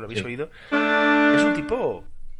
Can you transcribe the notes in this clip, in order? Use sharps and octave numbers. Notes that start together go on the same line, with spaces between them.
A3 D4